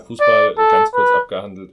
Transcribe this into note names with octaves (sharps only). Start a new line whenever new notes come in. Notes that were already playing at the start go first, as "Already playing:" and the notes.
D5
A4
B4